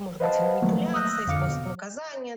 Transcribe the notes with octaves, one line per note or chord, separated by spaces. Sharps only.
B4 C5 D#5 F5 F#5 A5
D#3 F3 F#3 A3 A#3
D#6 E6 F#6 G6 A#6
F2 D3 F5 D6 F6 C#7
B2